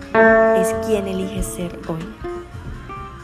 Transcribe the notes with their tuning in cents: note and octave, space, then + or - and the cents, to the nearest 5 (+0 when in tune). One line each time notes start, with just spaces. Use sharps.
A3 +25